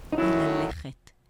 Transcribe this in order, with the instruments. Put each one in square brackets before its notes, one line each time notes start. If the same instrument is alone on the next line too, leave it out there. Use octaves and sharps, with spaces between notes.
[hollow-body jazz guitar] D#4
[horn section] F#2 D#3 F#3 A3 [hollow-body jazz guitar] E4